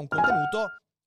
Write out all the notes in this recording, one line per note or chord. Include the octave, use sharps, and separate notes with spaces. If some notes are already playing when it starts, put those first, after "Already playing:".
F6
G#5
F6
F#5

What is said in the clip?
un contenuto